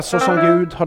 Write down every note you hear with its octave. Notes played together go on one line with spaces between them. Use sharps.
A#3
C4
D4
E4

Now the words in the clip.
så som Gud har